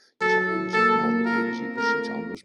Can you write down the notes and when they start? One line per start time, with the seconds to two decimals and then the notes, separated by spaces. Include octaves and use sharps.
0.21 F#3 A4
0.47 E4
0.73 A#3 A4
0.98 A#3
1.25 F4 A#4
1.51 C4
1.76 A3 A#4
2.03 A3